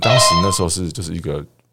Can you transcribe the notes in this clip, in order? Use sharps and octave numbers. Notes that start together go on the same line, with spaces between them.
E5
D#5
C6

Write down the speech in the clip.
当时那时候是就是一个